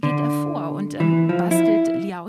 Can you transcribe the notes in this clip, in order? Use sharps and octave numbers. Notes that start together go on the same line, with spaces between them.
D3
E3
F3
E4